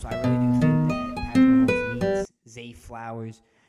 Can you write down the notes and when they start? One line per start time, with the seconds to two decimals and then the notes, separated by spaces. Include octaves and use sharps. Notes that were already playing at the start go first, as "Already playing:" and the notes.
0.11 E5
0.24 B2
0.61 D#3
0.89 D#5
1.16 G#5
1.35 C4
1.68 B4
2.01 G3